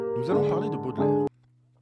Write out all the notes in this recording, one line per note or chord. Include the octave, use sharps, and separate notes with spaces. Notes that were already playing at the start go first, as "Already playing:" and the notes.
Already playing: A#3 G4
D3 G#3 D4 G#4
D3 G#3 D4 G#4